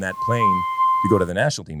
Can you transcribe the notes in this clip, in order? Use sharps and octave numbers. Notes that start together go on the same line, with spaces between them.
C6